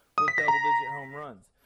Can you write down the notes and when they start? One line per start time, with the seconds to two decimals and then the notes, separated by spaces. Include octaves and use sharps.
0.18 D#6
0.28 B6
0.38 A#6
0.48 A#5